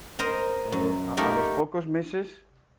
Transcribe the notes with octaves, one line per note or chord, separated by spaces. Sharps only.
A#4 C5 D#5 A#5
F#2
A3 A#3 D#4 G4 A4 A#4